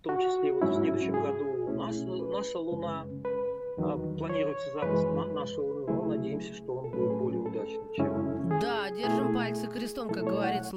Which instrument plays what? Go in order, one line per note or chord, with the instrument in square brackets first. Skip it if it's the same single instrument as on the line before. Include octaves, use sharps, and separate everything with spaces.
[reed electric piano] F#4
G#2 F#3 C#4 E4
G#4
C#2 B2 A3 C#4 E4
B4
F#2 C#3 G#3 C#4
B4
E2 D#3 F#3
C#5
F#2 E3 G#3 B4
C#2 C#3 F#3 A3 E4 G#4
A4
A2 F#3 A3 C#4 B4
G#4
A4
F#2 C#3 G#3 C#4 E4
G#4
B2 A3 E4 G#4
B2 F#3 A3 E4 A4
C#5
F#5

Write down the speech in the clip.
том числе вот в следующем году наша, наша Луна, а, планируется запуск Луны, но надеемся, что он будет более удачным, чем... Да, держим пальцы крестом, как говорится,